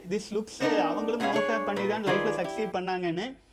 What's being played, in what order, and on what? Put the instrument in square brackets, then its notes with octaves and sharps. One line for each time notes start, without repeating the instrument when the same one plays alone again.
[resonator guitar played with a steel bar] B3 D4 D#4 A#4
A#2 B3 C#4 G#4 C#5 F5
D4 G#4 C#5
A#2 B4
D#3 F4 G#4 B4 D5
E4 G4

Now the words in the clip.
திஸ் லுக்ஸ் அவங்களும் நோ ஃபேப் பண்ணி தான் லைஃப்ல சக்சீட் பண்ணாங்கன்னு.